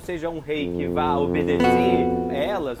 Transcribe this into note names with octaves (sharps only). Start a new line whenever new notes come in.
F2
B3 F#4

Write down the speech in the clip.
seja um rei que vá obedecer elas,